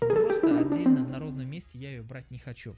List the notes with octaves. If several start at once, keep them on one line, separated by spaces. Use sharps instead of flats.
B2 A#4
G#4
A4
G4
E4
D4
D#4
D4
C4